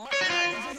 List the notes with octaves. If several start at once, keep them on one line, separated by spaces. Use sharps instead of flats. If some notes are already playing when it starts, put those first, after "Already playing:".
C#5
F#4
F4